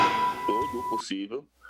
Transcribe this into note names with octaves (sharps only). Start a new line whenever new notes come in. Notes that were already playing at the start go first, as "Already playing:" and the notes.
Already playing: B5